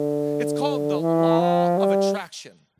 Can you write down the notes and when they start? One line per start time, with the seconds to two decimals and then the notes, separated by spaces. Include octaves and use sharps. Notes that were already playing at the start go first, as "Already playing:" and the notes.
Already playing: D3
1.01 E3
1.39 F3
1.77 G3